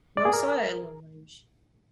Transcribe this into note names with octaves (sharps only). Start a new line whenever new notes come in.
D5
G#4
A#4